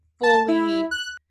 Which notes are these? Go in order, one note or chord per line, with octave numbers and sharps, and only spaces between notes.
A5
E4
F#6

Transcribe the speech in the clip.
fully